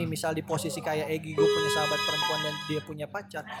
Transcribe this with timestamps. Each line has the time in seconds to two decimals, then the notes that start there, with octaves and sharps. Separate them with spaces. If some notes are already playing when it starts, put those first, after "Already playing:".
1.38 G#4 B5 D#6 G#6
2.22 A5